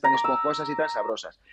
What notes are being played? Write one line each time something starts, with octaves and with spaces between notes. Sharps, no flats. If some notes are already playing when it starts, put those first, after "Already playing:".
A#5
D6
E6